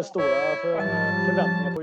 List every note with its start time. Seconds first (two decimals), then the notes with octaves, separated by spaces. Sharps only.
0.18 E4 C#5
0.79 G#2 F3 G3 A5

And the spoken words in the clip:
stora för, förväntningar på